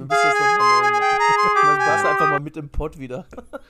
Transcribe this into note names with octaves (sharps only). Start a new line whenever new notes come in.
G#4 F5
G#5
C6
G#5
G#5
G5
A#5
C6
G4 D6
G#5
C6
D#6